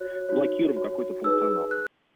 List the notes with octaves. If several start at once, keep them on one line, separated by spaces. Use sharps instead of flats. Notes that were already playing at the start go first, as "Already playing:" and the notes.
Already playing: F#4 C#5 F#6
D#4 F#4 C#5
F#4 C#5
D#4 G#4 B4 E6
F#6